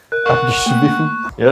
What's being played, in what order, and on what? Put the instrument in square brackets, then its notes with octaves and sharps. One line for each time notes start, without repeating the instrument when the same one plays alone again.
[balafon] A#4 [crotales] F#6
[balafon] A#4 [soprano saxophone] F#5 [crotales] C#6
[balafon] A3 A#3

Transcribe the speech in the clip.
Abgeschwiffen? Ja,